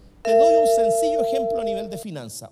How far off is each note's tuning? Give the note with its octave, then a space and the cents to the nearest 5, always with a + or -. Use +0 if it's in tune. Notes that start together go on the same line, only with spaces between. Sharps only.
A#4 -30 E5 +40